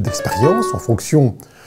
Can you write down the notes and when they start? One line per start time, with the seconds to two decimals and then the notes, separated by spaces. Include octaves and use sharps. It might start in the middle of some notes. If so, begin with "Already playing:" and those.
0.07 D5
0.19 C#5
0.31 A5
0.43 F#4